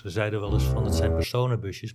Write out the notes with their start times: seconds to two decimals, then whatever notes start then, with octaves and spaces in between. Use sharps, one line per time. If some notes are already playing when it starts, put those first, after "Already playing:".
0.45 C2
0.88 E2